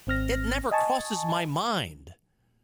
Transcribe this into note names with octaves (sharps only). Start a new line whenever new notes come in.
G#1 C4 F6 A#6
D#5 G#5 A5 C#6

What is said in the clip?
it never crosses my mind